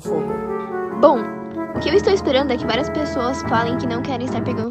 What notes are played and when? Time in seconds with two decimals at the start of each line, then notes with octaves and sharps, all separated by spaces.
0.05 C#3 F#3 A3 G#4
0.26 A4
0.47 G4
0.69 F#4
0.89 C#3 F#3 A3 F4
1.11 E4
1.53 E4
1.67 E4
1.73 E1 D2 C#3 F3 G#3 D#4
2.02 F4
2.23 E4
2.31 D#4
2.47 D#4
2.59 E1 D2 C#3 F3 G#3 E4
3.43 A#1 G#2 E3 G3 A#3
4.27 A#1 G#2 E3 G3 A#3 F4
4.37 E4
4.45 F4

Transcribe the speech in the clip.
fogo. Bom, o que eu estou esperando é que várias pessoas falem que não querem estar pegando